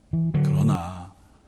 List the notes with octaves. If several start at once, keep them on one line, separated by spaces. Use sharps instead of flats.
E3
D3 F#3